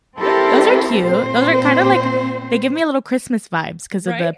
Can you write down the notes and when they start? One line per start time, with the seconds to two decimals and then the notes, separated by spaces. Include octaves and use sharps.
0.19 C4 E4 G4 A4 A#4 C5
1.02 A#2 C4 C5